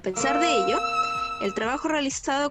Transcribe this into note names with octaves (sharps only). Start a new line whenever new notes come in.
A#3 C4 E6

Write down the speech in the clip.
pesar de ello, el trabajo realizado